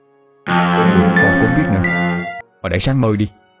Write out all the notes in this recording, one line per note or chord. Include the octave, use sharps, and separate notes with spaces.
F2
G#2 F#3 A4
C#4 A6
F5 B6